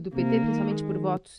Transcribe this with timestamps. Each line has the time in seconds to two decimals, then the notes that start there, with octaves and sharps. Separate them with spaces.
0.14 C3 A#3
0.43 D#3
0.71 G#3